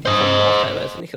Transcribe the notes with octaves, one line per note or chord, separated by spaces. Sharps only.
C5 D#5